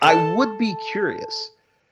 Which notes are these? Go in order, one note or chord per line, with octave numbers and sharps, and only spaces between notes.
A4 A5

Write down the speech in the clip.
I would be curious